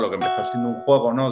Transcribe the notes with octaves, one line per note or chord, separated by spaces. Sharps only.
F#4 E5